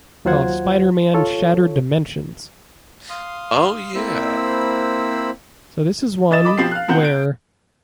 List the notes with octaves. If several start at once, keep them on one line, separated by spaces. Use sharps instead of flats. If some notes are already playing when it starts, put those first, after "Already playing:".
D#2 F#3 F4 C5 F#5 G#6
F4 A4 C#5
F5 C6 D#6
A#3 C4 E4 C5 B5 E6
E3 D#5 A6 E7
D#5 B5 D6
B2 F3 C4 G4 C7
F5 F#6
C#2 B2 C4 F#5 G6
D7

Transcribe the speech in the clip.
called Spider-Man: Shattered Dimensions. oh yeah. So this is one where,